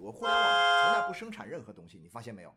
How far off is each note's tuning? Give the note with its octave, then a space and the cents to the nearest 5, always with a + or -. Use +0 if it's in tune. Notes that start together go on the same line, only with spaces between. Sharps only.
G#4 +0 C5 +0 F5 +0